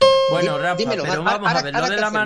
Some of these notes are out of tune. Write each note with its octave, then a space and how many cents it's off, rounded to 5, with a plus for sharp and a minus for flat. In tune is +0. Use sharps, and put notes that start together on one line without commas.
C5 +35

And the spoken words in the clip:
Bueno, Rafa, dímelo, pero ahora- vamos a ver, ahora lo de la hacemos.